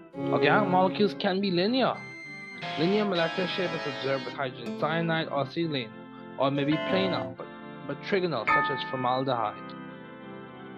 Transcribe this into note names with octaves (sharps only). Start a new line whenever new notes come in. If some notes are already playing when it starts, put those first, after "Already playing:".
C#3 F3 C#4 G#4
C7
E2 F3 C#4
D#4 E4 G#5
A2
A3
C#5
D4 C5 E5
F#2 A#2 C4
A5 D#6 A6 C#7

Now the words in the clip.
Organic molecules can be linear. Linear molecular shape is observed with hydrogen cyanide or acetylene, or maybe planar, but, but trigonal, such as formaldehyde.